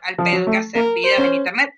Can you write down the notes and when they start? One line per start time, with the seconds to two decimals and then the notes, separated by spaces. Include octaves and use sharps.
0.18 F3
0.33 F#3
0.47 A3
0.75 A#3 A#4
1.04 C5
1.18 C#4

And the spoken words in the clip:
al pedo que hace videos en internet,